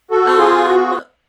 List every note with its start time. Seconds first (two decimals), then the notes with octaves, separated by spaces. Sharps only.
0.11 F#4 A4
0.38 F4 G#4
0.65 F#4